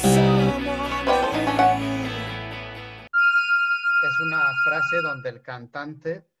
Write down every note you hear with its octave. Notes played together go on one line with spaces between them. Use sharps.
C2
C#5
B4 C5 D5 F#5 G5
A4 C5
D#4
C#4 D4 A4
C#4 F#5
F6 D#7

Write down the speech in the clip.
Es una frase donde el cantante